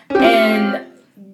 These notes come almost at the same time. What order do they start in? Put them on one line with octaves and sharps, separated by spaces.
C#4 G4 C4 F4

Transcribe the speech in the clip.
and